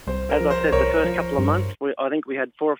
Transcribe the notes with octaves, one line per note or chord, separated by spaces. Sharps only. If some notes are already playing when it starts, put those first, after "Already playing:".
C2 C5
A#4
F3
C5
C2 A#4 C#5
F3
G2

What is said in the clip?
as I said, the first couple of months, we, I think we had four or